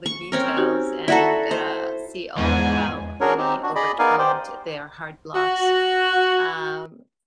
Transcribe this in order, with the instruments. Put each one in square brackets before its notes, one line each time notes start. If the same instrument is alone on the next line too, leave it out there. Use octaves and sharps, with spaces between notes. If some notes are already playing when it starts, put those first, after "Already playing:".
[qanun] C#6
C4 C#4 A#4
[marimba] D#4 F#4 G4
[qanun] E4 F#4 A4 [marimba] D5 F#5 A#5
[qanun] C5
[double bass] E2 [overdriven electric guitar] G#2 [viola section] F3 D4 G#5
[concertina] C#4 D4 F#4 G#4 A#4 C#5
C4 D#4 G4
D4 F#4
G#4 D5 D#5 B5
B3 D#4 A#4 D5 F5 G#5
G4 C5 D5 G5
[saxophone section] F#4